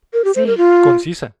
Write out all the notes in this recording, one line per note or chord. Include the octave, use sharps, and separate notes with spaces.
A#4
G4
C5
A#4
F4